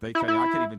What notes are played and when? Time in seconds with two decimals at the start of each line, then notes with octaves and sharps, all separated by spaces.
0.15 E4
0.28 E4